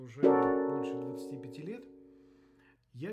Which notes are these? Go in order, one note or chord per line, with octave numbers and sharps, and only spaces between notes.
C#4 F#4 A4 A#4 D5